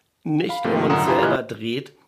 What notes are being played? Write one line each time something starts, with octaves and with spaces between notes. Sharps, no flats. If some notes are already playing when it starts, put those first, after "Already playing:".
F5 B5
G#2 C3 F3 A3 A#3
F#2 D3 F#5 A#5 D#6 E7
E4 F4 G4 G#5 A#5 B5
A#2 E3 D#5 F6 F#6 G#6